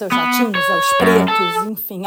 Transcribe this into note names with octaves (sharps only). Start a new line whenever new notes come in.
B3
C#5
F#2
A4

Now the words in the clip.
aos latinos, aos pretos, enfim,